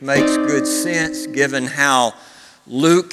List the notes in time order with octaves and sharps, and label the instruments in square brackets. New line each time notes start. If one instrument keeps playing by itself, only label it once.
[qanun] C4 D#4 D5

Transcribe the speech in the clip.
makes good sense given how Luke